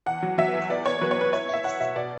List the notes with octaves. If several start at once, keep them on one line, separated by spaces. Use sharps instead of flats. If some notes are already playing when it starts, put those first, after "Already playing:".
E2 F#5
F#3
F#3 E5
E2
B3 D5
B3 C#5
F#3 B4
C#5
B3 B4
E4 C#5
E4 E5
E4 F#5
B2 E5
B2 D5